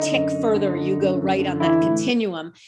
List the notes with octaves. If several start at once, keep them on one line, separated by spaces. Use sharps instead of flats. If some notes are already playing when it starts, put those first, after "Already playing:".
Already playing: D3 D#4
F#2
F#2
D3
D3
F#2
F#2
D3
E3 E4
A2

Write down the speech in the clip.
tick further you go right on that continuum,